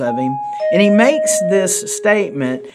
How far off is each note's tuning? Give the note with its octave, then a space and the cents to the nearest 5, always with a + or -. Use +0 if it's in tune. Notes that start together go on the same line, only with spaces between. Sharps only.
G#5 +0
D#5 +0
G#4 +5